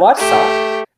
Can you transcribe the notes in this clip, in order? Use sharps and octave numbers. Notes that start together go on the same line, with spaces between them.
A3 G4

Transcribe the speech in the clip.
varsa